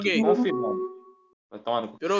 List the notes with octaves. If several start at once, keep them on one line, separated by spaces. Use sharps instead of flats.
A3
G#4
B3
F#4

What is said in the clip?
Gay. Confirmando. Vai tomar no.